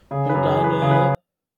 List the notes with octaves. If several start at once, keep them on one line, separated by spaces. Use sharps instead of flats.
C#3 G#4
B4
F#2
G#4
F#2
B4
C#3 G#4
B4